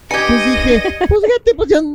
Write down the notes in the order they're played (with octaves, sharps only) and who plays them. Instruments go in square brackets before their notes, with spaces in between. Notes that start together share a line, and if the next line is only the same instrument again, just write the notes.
[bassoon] G2 [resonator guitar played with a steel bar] G4 G#5 [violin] D#5 [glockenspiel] G#6 C#7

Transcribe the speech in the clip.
Entonces dije, pues fíjate, pues